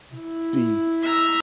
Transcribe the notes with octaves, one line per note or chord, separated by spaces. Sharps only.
E4
E5 A#5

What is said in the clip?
be